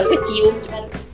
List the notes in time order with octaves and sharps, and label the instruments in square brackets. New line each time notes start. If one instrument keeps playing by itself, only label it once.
[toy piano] A4
G#4
C5
G4
G#4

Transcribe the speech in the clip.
nggak kecium cuman